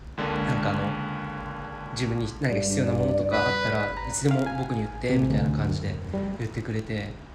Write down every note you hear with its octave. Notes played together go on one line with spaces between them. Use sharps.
C#2 D3 G#3 A#3
G2 D5
B4
A#5
F5
G#5
C3
D2
F#2
G3